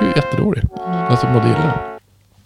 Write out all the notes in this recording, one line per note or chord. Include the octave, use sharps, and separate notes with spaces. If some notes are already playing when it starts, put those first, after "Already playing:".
Already playing: C4 F4 C5
A3 C#4 F#4
A#4